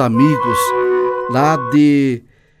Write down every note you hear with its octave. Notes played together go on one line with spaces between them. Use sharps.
B4 C6
B4 C#6
F#4 C6
B4 B5
B4 C6
C6
B4 C#6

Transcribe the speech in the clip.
amigos lá de